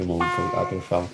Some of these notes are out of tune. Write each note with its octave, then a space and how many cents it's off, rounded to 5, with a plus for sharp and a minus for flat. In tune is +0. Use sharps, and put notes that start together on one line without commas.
F4 +35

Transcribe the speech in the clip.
a moment for Admiral Fallow.